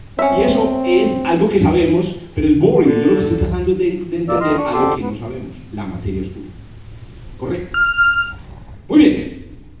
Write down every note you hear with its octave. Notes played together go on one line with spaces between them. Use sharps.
C4 C#4 E5
D3 A4
B2 A#3 D5 E6
D2 D#3 D#5 C6 F6
D4 C#6
F2 D3 G4 A4 C6 D6
B3
F6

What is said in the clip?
Y eso es algo que sabemos, pero es boring. Yo lo que estoy tratando es de, entender algo que no sabemos, la materia oscura. ¿Correcto? Muy bien.